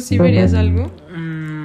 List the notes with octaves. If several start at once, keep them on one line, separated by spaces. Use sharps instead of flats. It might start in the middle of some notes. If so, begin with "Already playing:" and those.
G2
F3
G#2
F#3
F2